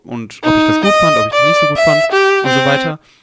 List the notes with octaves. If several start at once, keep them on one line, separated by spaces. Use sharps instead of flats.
D#4
D#5
D5
E5
G4
C4